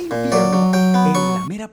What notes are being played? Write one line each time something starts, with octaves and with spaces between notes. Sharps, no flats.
A#2
F#3 D5
F#3
F#3 G5
B3
F#3 C#6